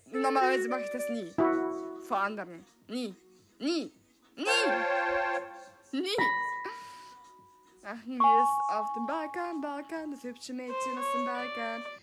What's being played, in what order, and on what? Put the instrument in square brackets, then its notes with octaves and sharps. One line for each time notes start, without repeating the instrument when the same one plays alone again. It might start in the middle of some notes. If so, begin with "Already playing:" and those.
[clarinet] A4
F#4
D5
D5
[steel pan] E4 F#4
[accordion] F4 C5 C#5 G5 A5
[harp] B5 A#6
[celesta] G#5 C#6
[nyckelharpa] C5
C#5
D5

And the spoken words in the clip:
Normalerweise mache ich das nie. Vor anderen. Nie. Nie. Nie. Nie. Machen wir es auf dem Balkan, Balkan, das hübsche Mädchen aus dem Balkan.